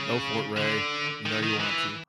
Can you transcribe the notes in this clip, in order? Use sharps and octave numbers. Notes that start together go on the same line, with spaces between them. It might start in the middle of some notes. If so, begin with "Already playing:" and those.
Already playing: C#3
D3
D#3
D#3
E3